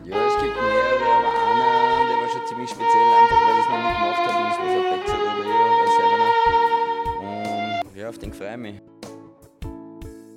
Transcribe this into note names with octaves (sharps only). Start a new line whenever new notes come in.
G#4
C5
A#4
A#4
F4
F#4
G#4
A#4
F5